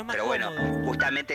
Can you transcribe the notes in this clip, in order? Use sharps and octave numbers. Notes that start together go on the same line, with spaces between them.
G#6
A6
D#2 D#3 A3 C#4 A6
F#6
G#6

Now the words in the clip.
es más bueno, cómodo. justamente